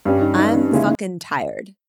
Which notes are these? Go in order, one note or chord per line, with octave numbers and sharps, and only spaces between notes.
G2 G3 C#4
D#4
D#4
C#4
C#3 G#3 A#3 C#4 E4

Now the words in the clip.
I'm fucking tired.